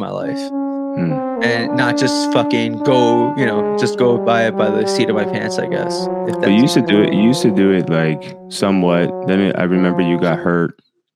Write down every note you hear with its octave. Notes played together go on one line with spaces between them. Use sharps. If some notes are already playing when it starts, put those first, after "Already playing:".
C#4
C#4
C4
A#3
D4
D4
G#3
G3
G3
G3
F#3
F#3
F3
F#3
F3
E3
F3
F#3
F#3
F3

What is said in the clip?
my life Hmm. and not just fucking go you know just go by it by the seat of my pants i guess if But you used to do it. You used to do it like somewhat. Then I remember you got hurt,